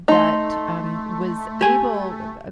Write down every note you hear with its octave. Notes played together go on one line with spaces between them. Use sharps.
A3 D#4 A5 C6
G4 G#5